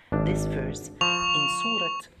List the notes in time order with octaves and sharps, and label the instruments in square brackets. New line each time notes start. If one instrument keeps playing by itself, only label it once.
[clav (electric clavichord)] G#1 D4
[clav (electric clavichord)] F3 [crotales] C#6 F7